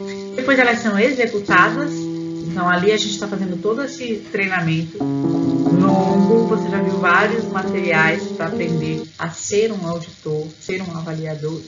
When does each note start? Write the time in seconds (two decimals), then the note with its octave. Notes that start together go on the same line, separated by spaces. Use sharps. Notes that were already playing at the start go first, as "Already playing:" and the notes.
Already playing: G3
1.48 E3
5.00 C#3
5.24 E3
5.34 C#3
5.44 C3
5.66 C#3
5.88 F3
5.99 G3
6.09 F3
6.76 G3
7.20 G#3
7.64 G3
7.94 G#3
8.52 A#3